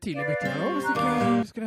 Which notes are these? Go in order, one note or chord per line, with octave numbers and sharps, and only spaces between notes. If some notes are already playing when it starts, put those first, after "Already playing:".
B4 D5 F5
G3 C4
C#6
A#5 F#6
D#2 D#3 D4 F5 D6
A#2 G3 A#3